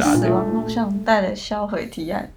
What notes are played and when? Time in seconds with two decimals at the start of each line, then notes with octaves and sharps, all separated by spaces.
0.04 D4
0.14 A#2
0.24 A3